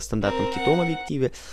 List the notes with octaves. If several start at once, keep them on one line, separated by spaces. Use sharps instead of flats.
C4 A#4
F#5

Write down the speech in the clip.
стандартном китом объективе,